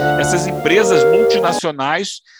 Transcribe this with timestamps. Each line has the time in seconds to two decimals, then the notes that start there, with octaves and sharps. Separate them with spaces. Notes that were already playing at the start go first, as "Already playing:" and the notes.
Already playing: D2 D3 F3 F#5
0.56 D#2 D#3 A#3 F5
0.70 D#5
0.83 F5
1.42 D3 G#3 B3 G#5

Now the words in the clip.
essas empresas multinacionais